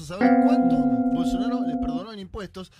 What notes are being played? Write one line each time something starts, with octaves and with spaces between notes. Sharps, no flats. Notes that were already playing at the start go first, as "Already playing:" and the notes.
B3 C4 F5